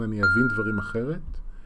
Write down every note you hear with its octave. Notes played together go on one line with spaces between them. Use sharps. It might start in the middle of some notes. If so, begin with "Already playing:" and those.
F6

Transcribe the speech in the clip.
אני אבין דברים אחרת.